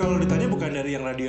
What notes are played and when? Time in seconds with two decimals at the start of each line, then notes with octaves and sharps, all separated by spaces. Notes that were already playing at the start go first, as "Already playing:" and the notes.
0.03 D#2 F#3
0.30 C#3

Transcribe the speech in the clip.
kalau ditanya bukan dari yang radio